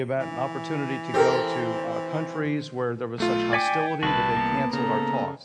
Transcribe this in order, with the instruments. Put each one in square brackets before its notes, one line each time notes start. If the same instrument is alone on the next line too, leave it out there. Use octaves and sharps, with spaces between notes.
[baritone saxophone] E3
[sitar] C4 [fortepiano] G4 A4 A#4
[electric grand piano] B1 A3 F4
[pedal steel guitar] D5 G#5 D6 [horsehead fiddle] G5 [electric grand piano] G#6 B6 C#7
[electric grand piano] C2 [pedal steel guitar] F#4 B4 [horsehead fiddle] A5
[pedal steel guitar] A#3 B3
[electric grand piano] C#3 [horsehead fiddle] A4 A#5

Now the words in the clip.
have had an opportunity to go to uh, countries where there was such hostility that they canceled our talks.